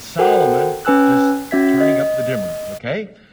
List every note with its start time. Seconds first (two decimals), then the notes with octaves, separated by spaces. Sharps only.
0.19 F#4 A4 A#4 C5 F#5 G5
0.85 C#4 B4 G#5 E6 F#6
1.51 C#4 F#4 E5 G#6 B6
1.81 D#5